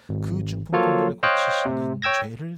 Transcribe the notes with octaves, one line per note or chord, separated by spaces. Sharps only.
G#1
F3 F#3 A#3 F4 A4 C#5
C5 C#5 D#5 F5 G5 F#6
C3
C#5 G5 E6 G#6 A#6